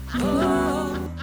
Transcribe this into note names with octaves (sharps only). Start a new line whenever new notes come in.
B3
G3
C#4
F#4